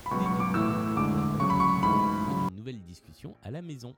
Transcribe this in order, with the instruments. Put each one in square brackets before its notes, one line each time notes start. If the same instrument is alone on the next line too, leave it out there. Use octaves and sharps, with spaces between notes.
[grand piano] B5
[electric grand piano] C#2 B2 F#3 [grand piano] C#6
[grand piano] C#6
D6
[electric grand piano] A2 E3 A3 E4 [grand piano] E6
[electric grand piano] D2 D3 G#3 [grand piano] D6
[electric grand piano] C#3 F#3 C#4 F#4 [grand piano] C#6
[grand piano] B5
C#6
[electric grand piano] G#2 E3 A3 [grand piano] B5
[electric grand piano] C#3 F#3